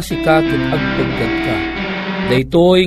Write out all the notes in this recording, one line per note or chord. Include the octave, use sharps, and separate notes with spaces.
E4
C3
E3 G3
E4 F#4
F#3 G3